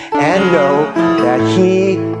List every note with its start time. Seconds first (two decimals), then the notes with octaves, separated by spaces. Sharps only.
0.15 D4
0.33 C#3 F#3 G#3
0.99 B2 F3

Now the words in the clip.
and know that He